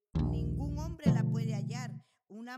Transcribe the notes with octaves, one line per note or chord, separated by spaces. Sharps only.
A#1 D#2
B2 D3 F3 A3